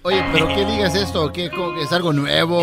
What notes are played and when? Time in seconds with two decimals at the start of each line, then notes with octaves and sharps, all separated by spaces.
0.11 F2 C#4 C5 D#5 G#5
1.53 F4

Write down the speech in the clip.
Oye, pero ¿qué liga es esto? ¿Qué, ¿Es algo nuevo?